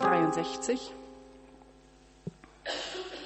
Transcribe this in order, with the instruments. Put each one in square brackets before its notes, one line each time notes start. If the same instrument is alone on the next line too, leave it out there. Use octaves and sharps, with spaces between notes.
[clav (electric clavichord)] C4 G4 G#4